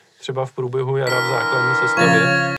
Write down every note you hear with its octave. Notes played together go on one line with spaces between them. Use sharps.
D3 E3 A#4 F6 B6
C#3 F3 C#5 C#6 A6 A#6